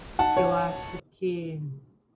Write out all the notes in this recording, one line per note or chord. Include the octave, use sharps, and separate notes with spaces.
D#4 F#5 A5
C#5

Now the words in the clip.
que eu acho que